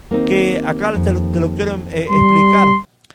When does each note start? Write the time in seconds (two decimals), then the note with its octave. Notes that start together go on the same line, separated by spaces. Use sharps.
0.11 D#2 A#3 C4 D#4
0.94 F2
2.10 G3 C6